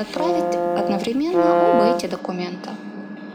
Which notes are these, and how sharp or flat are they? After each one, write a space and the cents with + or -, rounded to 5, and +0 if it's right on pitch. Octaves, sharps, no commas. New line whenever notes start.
F3 -5
F3 -15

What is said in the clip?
отправить одновременно оба эти документа.